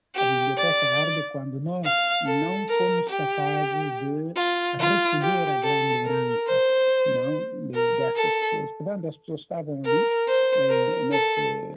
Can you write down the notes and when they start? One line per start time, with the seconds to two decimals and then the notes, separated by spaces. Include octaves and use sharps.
0.15 G4
0.57 D5
1.84 F5
2.26 A4
2.69 A#4
3.10 G4
4.36 F4
4.79 F4
5.21 G4
5.63 A4
6.05 A#4
6.48 C5
7.74 A#4
8.16 A4
9.85 A#4
10.27 C5
10.69 A#4
11.11 A4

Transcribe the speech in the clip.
a biblioteca arde quando nós não fomos capazes de recolher a grande herança, não, de, dessas pessoas. Portanto, as pessoas estavam ali, eh, nesse,